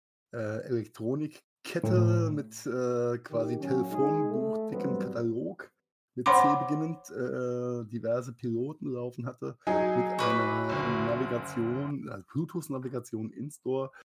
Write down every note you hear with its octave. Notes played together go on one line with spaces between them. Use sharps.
A2
D#3 G4
A#2 F#3 C#4
G#3 D#4 G#4
A3
G2 E3 F#3 G3 B3 C4
C5 C#5 F#5 B5 C6 D6
F#3 D#4 G#4
F#4 B4 D6
F#1 D2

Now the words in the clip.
äh, Elektronikkette mit äh, quasi Telefonbuch dickem Katalog mit C beginnend äh, diverse Piloten laufen hatte mit einer Navigation, also Bluetooth-Navigation in-Store,